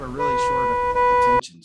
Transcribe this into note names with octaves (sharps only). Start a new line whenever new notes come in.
B4
B4